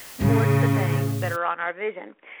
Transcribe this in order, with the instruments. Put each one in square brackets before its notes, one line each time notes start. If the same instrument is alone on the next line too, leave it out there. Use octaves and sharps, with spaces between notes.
[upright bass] A2 A3 [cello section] C#3